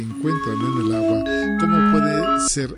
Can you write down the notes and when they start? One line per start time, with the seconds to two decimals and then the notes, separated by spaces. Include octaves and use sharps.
0.11 C#4
0.27 G#4 C#6
0.43 C#4
0.61 E4
0.77 E4
0.93 E5
1.09 C#4
1.26 G#4
1.42 G#3
1.58 G#3 E6
1.75 G#4
1.92 E5
2.07 G#4
2.19 C#6
2.23 C#4 E6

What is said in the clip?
encuentran en el agua, como puede ser